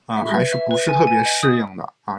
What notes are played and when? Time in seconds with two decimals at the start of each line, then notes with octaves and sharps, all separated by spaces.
0.17 E5
0.35 B4
0.52 E5
0.71 B4
0.89 G#5
1.07 G#5
1.26 D#5
1.43 D#6